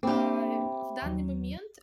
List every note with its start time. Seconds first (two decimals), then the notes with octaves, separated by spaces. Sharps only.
0.03 A#3 C4 D4 G4 E5 B5 D6
1.02 D#2 F#3